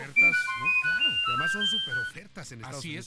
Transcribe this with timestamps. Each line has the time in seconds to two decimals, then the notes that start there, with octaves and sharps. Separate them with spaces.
0.16 D7
0.32 F#6
0.47 C6
0.65 D#7
0.83 F#6
1.00 F7
1.25 E6
1.38 G6
1.61 G7
1.91 F#6